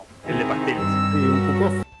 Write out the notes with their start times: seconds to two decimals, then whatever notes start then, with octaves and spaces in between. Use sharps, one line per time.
0.25 C3 D#3 C4 E4 G#4
0.78 G2 E6
1.20 C#4 F#4 A#4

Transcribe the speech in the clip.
el de pasteles. Sí, un cook-off,